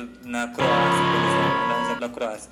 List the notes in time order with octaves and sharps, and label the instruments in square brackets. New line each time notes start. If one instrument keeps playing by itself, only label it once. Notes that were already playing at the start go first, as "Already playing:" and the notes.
[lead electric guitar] C#3 F3 [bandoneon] A#4 C#5 B5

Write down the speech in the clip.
na Croácia, por exemplo, vamos dar um exemplo da Croácia.